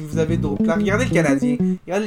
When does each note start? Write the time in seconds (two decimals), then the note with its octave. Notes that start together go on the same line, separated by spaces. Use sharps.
0.13 A1
0.29 B1
0.45 G2
0.60 A3
0.75 G#3
0.88 A#1
1.11 E3
1.28 C#4
1.42 B3
1.60 F#3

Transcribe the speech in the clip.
vous avez d'autres plans, regardez le Canadien. Regardez